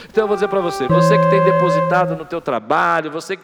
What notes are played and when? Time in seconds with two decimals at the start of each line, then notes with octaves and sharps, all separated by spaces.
0.15 G4
0.90 E3 C5 C#5